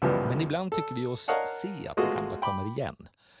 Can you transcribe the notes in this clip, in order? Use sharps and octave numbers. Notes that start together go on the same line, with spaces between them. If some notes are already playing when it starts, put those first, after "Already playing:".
C#2 F#2 E3 F3 G3 B3
A4
A#4 C#5 D#5 F5 F#5 A5
G#3 A3 B3 F4 F#4 D#5
G5 B5 D6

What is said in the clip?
Men ibland tycker vi oss se att det gamla kommer igen.